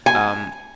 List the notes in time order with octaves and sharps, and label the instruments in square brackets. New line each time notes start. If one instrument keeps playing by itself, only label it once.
[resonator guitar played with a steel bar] G#5